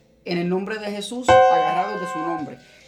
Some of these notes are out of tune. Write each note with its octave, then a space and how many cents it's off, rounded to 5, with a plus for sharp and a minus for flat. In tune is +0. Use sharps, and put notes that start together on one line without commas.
C5 +0 F#5 +15